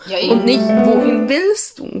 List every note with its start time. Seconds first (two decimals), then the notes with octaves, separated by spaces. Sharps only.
0.22 F#3
0.30 G3
0.53 A3
0.69 A3
0.77 B3
0.96 C4
1.00 D4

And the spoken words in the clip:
Ja, eh. und nicht, wohin willst du?